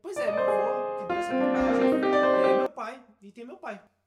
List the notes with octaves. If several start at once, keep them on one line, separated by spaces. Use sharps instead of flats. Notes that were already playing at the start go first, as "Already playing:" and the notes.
D5
D#5
D5
C5
G#4
F4
C4
D4
C4
A#3
C4
D#4
G4
D5
C5
C5
G4